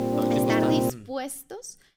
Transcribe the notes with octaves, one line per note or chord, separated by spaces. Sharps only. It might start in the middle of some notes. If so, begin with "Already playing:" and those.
Already playing: A#2 G3 C4
D4
D#4